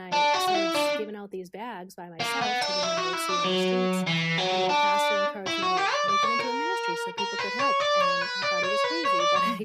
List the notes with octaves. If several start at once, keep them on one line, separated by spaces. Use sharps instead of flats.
D4
F#4
F#4
E4
D4
A#3
B3
D4
E4
F#4
E4
D4
F#3
E3
F#3
D4
E4
F#4
G4
D5
D5
C#5
A#4
A#4
B4
C#5
D5
C#5
B4
D5
C#5
B4
C#5
D5
C#5